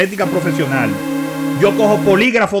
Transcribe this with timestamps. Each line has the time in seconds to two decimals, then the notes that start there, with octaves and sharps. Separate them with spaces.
0.23 D#3 C#4 C5